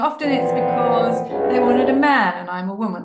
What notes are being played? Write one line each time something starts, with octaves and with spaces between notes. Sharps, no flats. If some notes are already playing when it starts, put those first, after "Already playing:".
F2 A#2 E3 B3 C4 C5
C#2 G2 B3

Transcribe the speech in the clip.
Often it's because they wanted a man and I'm a woman.